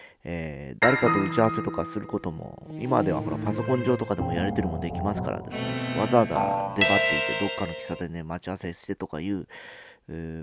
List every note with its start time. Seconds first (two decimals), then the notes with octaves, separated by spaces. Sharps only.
0.82 B5 E6 F6 A#6 C7
1.02 E3 D#6
2.60 D#3
3.07 A2
3.42 C5
4.20 F2 A#2 C4
4.36 D#1 G#2 G#3 A#3
4.56 E2 F#3
4.88 G1 F2 C3
5.15 G#2 B2 F#3
5.50 B2 A3 C4
6.36 G2
6.81 A#4 C5 E5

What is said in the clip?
えー、誰かと打ち合わせとかすることも、今ではほらパソコン上とかでもやり取りもできますからですね、わざわざ出張っていて、どっかの喫茶店で待ち合わせしてとかいう